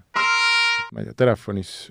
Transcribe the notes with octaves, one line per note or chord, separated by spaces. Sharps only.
A#4 C6 E6 F6